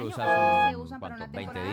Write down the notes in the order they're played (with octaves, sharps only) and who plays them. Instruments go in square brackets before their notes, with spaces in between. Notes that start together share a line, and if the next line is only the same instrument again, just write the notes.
[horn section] F3 A#3 E4 G#5